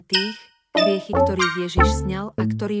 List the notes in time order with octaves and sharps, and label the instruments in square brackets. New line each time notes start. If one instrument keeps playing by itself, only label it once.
[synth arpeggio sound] A#5 F#6 G6 D#7 E7
D4 E4 D#5 A6 E7
F2 C#4 A4
C6 D6 F6 G6 A#6 C#7
D2 C4 A4
A2